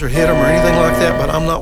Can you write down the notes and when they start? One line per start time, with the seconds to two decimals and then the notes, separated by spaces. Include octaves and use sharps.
0.15 F2 B2 D5 D#5